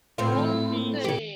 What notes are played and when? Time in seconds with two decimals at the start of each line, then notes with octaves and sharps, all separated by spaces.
0.18 A2 C4 F4
1.04 C#3 G4